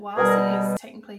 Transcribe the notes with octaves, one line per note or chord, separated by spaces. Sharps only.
B2 G3 G#4 A#4